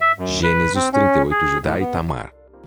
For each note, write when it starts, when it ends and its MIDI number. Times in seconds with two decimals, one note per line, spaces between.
0.01 0.12 76
0.19 0.40 42
0.43 0.73 71
0.75 0.89 60
0.93 1.22 61
1.31 1.58 68
1.64 1.76 45
1.80 1.98 59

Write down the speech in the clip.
Gênesis 38 Judá e Tamar.